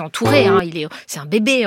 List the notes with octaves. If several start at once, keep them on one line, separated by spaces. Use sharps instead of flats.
A2 G4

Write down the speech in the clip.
entouré. Hein, il est c'est un bébé.